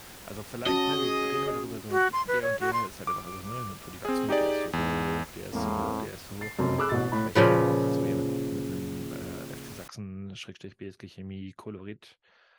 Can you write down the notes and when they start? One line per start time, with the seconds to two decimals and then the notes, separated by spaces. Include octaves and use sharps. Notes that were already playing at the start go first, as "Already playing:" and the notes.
0.66 C#4 F#4 D#5 A5
0.96 G#4
1.91 F#4
2.13 C6
2.28 B4
2.42 C#5
2.60 F#4
2.73 C6
3.07 D6
4.05 C4 G#4
4.29 D#4 G4 G#4 D5
4.73 E2
5.52 E2 A2 G#3 A#3 C4
6.41 A6 C7
6.59 F1 F#2
6.78 G#4 B5 D6 E6 F#6
6.89 A1 B2 A6
7.12 A2 B5
7.35 A#2 C#3 F3 B4